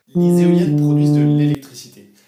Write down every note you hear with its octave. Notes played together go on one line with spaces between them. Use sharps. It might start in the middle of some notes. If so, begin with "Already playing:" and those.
F3
D3